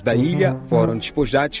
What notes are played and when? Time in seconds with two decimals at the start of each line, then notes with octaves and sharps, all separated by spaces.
0.12 B2
0.32 D3
0.42 C3
0.71 E3